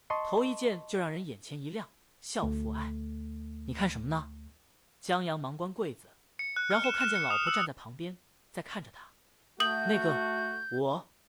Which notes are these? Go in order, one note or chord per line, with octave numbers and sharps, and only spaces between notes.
D#5 A5 C6 C#6
D2 A3
C#7
F#6
F6
E7
E7
C#7
D#6
E6
A3 F#4 D#6 G6 F#7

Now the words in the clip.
头一件就让人眼前一亮，校服。哎，你看什么呢？江阳忙关柜子，然后看见老婆站在旁边在看着他。那个我